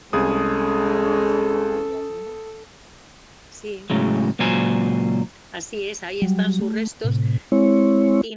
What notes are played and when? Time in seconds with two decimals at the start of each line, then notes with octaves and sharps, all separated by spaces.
0.13 C2 G#3 C#4 G#4 A4 D#6
3.90 A2 C#3 F#3 G#3
4.39 C#2 A#2 F#3 C5 G#5
6.22 F#3 G3
6.61 A3
7.04 A2 C3
7.52 G#3 C4 E4 C#5